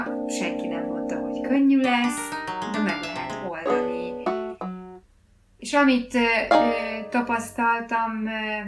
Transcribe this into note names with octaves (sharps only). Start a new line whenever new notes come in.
A#3 C4 D4
G4
D4
A#4
D#4
F#3
G#3
D4
F5
E5
C3
G#3
B3 D4 G#4 C#5
A3 F#4
F#3
D#4 F#4 G#4 D5 F5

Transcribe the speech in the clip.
senki nem mondta, hogy könnyű lesz, de meg lehet oldani. És amit tapasztaltam